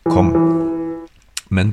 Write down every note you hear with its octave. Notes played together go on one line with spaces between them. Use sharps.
E3
E3